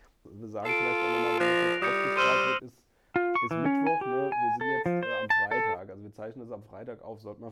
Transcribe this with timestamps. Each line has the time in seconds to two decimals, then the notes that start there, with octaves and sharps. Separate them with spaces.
0.65 F4 A4 C7 D7
1.40 F3 F#6 A#6 F7
1.82 G3 D#6 G6 C#7
2.17 C5 E6 F6 D#7
3.16 F4
3.35 C#6
3.51 E3
3.65 C#4
3.87 G#5
4.01 G4
4.32 G#5
4.61 A4
4.86 F3
5.03 C5
5.30 A5
5.51 A4